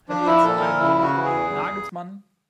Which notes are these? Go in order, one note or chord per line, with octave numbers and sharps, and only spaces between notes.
F3 D4
F3 E4
A#2 A4
F3 A#4
C#3 E4
C#3
F#4
E3
G#4
E2
G2